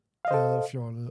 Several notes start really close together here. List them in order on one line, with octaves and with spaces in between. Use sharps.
F5 D#5 C5 A4